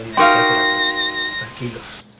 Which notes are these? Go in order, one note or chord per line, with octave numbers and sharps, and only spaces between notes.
D#4 F#4 A#4 F5 G5 C6 A#6